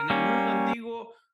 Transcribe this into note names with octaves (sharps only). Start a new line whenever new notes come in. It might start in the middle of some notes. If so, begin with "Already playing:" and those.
Already playing: A#4
G3 A#3 C#4